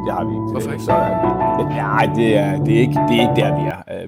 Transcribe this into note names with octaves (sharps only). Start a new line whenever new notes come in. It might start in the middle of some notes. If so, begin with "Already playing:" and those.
Already playing: B1 A2 A5 B5
A2
A2
B1 E5 A5
E5
B1 F#5 B5
E5 A5
D3
D3
D3
D2
D3 E5 A5
D5 F#5
D2
D5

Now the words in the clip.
Det har vi ikke. Hvorfor ikke? Så er vi, nej, det er, det, er ikke, det er ikke der, vi er.